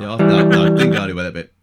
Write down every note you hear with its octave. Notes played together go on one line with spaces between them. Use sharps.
E3 G3